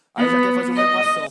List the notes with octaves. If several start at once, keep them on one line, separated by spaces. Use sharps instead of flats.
B3
D#5